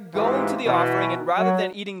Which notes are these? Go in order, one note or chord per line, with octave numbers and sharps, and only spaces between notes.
G#2 E3 F4 G4
B2 E3
F#3